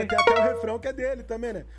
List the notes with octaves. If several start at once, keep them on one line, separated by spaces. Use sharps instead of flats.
F5
C#6
A#4
E5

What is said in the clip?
Tem, tem, até o refrão que é dele também, né?